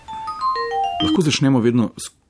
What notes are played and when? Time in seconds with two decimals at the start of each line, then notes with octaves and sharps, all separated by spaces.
0.08 A5
0.27 D#6
0.41 C6
0.56 A#4
0.71 G5
0.84 F5
1.00 D#4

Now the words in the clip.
lahko začnemo vedno s